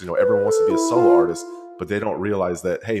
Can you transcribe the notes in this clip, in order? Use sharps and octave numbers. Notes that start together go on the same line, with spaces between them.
C5
B4
A4
E4
F4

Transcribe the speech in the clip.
You know, everyone wants to be a solo artist, but they don't realize that hey,